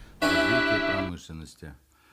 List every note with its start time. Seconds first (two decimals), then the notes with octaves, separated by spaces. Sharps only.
0.22 C#4 D4 E4 G4 B4 E5 F#6